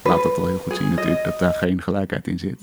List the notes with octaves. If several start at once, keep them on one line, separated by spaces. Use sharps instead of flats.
B4
G#4
D#5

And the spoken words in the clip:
laat dat al heel goed zien natuurlijk dat daar geen gelijkheid in zit.